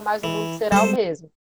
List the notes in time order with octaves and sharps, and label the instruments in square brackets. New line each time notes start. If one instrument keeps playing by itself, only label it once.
[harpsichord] E3
[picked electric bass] G3 G#3 [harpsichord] A4 C5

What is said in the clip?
mais o mundo será o mesmo.